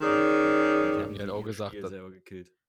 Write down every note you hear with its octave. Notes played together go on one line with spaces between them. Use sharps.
D#3 C#4 G#4 D5